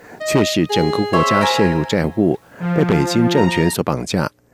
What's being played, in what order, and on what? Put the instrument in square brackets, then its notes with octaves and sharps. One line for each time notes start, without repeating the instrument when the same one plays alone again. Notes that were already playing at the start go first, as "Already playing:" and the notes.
[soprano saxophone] D#5
G#4
[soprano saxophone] C5 [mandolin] C#5 E5
[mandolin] A#4 E5 G#5
[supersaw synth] F3
A#5